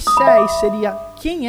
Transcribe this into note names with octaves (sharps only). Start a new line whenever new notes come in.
D#6
B5
E5
D6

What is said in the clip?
sei seria quem